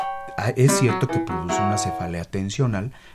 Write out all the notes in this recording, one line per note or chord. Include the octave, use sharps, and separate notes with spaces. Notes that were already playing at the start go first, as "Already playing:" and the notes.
Already playing: C#5 G5 B5
G3
F#3
E3
F#3
F#3 E4 A#4 C#5 F#5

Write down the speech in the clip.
Ah, es cierto que produce una cefalea tensional,